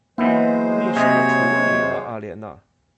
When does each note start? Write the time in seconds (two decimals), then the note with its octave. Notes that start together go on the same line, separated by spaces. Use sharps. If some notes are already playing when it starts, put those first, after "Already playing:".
0.18 E3 F#3 G#3 A#3 B3 E4 C5
0.96 C3 G#4 C#5 D#5